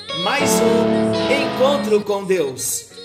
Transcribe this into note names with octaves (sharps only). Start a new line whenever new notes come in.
C#5
A2 F#3 E4 A4
G#3 B4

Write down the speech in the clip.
mais um encontro com Deus.